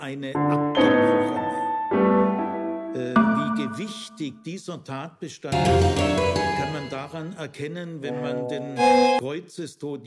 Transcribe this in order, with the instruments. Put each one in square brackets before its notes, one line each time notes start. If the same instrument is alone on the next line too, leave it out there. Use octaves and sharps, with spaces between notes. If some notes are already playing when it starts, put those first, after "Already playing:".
[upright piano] D3
A2 B3 D#4 C#5 A5 G7
A5
G3 A3 B3
E4
[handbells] A3 D6 F#6
[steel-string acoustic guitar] D2 F#3 F4 C5 G#5
F2 C3
D#4
D4 C#5 E5
B4
G#4
[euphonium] B2
[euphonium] B3 [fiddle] C5 G#5